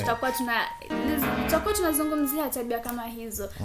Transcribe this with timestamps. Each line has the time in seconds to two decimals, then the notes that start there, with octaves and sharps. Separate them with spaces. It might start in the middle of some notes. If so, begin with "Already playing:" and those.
0.04 A#5
0.90 G3 A#3 D#4
1.22 D2 G#2 A3 B3 D4
1.68 G#4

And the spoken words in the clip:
tutakuwa tuna tutakuwa tunazungumzia tabia kama hizo